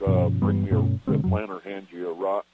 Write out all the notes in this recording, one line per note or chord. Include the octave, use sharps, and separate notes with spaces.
G2 B2 F3 C#4
G2 E3 G3 B3
G2 B2 A3 C#4
B2 D3 G#3 C4
F#2 A#2 F#3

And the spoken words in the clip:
Uh, bring me a the planter hands you a rock.